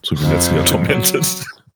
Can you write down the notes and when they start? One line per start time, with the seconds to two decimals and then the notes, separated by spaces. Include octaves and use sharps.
0.23 F2
0.90 F#3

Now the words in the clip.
zu dem letzten Jahr Tormented.